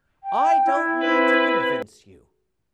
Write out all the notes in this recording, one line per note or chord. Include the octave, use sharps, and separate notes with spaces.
G5
E4
C4 B4